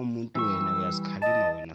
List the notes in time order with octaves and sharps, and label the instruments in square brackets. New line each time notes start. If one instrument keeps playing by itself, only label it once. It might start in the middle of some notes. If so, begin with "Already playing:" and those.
[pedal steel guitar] E3 G3 C#6 [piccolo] E6
[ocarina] D#5 [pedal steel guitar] A5 [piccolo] A6